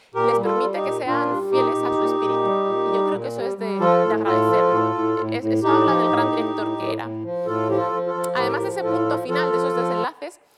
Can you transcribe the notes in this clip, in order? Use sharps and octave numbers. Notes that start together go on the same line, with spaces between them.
A#2 G4 A#4
G3
F4 A4
G3
D#4 G4
A#2
A#2 D4 F4
G3
A#2 D#4 G4
A#2
A#2
A#2
G3
A#2
G3
A#2
G3
G3
F3 F4 A4
A2
A2 F4 A4
F3
A2
A2
A2
A2
A2 D#4 G4
F3
A2
A2
A2
A2
A2
F3
A2 F4 A4
F3 G4
F4 A4
F3
F4 A4
F3
A2 G4 A#4
F3
A2 F4 A4
F3
F3 F4 A4
F3
F3